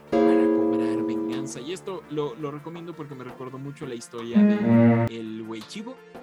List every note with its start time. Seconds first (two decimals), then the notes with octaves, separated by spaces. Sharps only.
0.12 A#3 E4 G#4 C5 C#5 F5
4.33 G#3
4.64 A#2